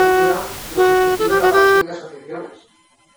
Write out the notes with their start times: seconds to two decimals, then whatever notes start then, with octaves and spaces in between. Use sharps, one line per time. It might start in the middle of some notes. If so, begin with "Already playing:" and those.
Already playing: F#4
0.77 F#4
1.19 A4
1.29 G4
1.42 F#4
1.53 G4